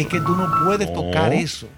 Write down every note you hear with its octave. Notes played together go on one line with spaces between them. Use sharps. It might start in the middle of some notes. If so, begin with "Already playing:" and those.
Already playing: A2 E3 F#6
A2 E3 E6
C#6
E6
E6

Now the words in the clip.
Es que tú no puedes tocar eso.